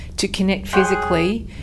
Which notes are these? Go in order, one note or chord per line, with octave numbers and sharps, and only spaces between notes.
G#4 C#5 F#5 G5 C6 F#6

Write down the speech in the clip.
to connect physically